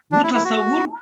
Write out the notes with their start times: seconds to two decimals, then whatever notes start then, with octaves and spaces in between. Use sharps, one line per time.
0.12 D4
0.23 E4
0.34 E4
0.45 F#4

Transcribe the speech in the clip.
Bu tasavvur